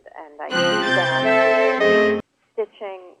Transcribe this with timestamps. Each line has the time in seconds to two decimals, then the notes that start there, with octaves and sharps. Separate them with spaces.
0.51 C#2 F3 C4 F#6
0.84 C3 G6 A6
1.25 A4 E5
1.80 F#2 A3 C4 G#4 D#5